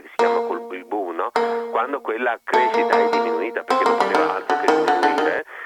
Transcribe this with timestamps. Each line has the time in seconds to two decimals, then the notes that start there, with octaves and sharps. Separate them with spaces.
0.19 A#3
1.36 A#3
2.54 A3
2.74 A#3
2.93 A#3
3.13 A#3
3.70 C4
3.86 A#3
4.00 G3
4.15 D#3
4.50 D3
4.68 D#3
4.88 D3
5.03 D3
5.18 D#3